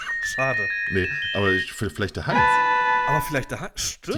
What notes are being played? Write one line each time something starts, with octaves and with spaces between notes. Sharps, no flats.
A#6
A6
D#7
A#6
G#6
A#6
E7
G7
A#6
B4 A5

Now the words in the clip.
Schade. nee, aber ich, vielleicht der Heinz. Aber vielleicht der Ha- Stimmt.